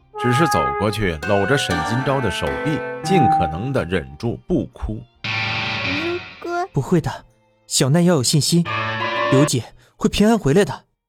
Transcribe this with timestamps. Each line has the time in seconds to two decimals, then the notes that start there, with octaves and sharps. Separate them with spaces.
0.15 G#4
1.23 C5 F#5
1.70 A#3 D4 D5 G5
1.99 A3
2.47 C3 B4
3.04 D#3 E3 B3 G5
5.25 A2 G3
5.85 F#2
8.66 A2 C#5 D5
9.00 F4 D5 B5
9.16 C#4 C6